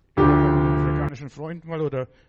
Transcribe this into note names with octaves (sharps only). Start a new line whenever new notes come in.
D2 D3 F3 G4